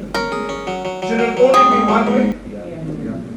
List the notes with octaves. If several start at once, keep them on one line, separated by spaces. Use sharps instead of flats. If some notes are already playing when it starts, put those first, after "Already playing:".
C#4 A#4
G#4
C#4
F#3
F#3
F#3
F#3
F#3
C4 G#4
G#2
F#3
G#2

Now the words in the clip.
Should it only be one way?